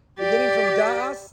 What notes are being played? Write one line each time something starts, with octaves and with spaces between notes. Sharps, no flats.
G4 D5